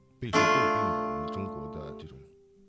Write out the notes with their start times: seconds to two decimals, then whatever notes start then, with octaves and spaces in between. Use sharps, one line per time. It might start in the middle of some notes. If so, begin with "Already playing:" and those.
0.33 A3 D4 F4